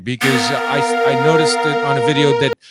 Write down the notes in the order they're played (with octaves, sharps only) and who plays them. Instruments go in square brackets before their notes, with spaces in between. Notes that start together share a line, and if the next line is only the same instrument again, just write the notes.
[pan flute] B3 [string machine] A#4 [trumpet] F5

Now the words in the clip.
Because I I noticed it on a video that